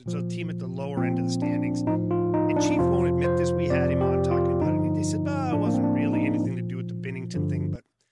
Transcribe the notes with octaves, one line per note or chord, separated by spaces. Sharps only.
A#2 F3
A#2 F3 C4
D4
A2 F3 D#4
F4
D#4
D4
F2 C3 F3 F4
C5
F2 C3 F3 D5
G4
F4
G2 D3 F3 D#4
A2 F3 D4
A#3
C4
D4
D#4
A#2 F3
G2 D3 F3